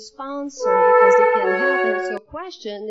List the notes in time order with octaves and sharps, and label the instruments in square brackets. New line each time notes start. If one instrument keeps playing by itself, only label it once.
[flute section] A4 [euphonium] B4
[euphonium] F#4 [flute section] C#5